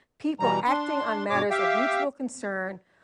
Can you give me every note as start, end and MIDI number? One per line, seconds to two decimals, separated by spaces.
0.40 0.60 47
0.40 0.60 52
0.40 0.60 55
0.40 0.60 82
0.68 1.24 62
0.68 1.24 84
1.30 1.42 43
1.30 1.42 47
1.30 1.42 73
1.30 1.42 86
1.50 2.03 67
1.50 2.03 76
1.50 2.03 77
1.50 2.03 79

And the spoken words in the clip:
People acting on matters of mutual concern